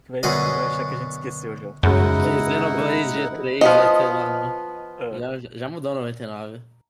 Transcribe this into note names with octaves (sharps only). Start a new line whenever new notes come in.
F#2 B2 D3 G#4 A#4 D#5
F#2 C#3 G#3 D#4 E4 F#4 F#5
F3 B3 D#5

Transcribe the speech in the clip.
que vai, vai achar que a gente esqueceu já. De Xenoblade 3 vai ter lá, não. É. Já, já mudou 99.